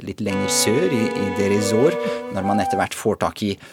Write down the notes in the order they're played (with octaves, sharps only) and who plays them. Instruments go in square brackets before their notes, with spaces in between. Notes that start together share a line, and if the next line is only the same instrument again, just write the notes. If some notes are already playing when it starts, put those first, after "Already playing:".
[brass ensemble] D3 C#4 [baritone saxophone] B3
[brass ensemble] A#3 G#4
A#4 D5
G5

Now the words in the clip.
litt lenger sør, i, i Derizor, når man etter hvert får tak i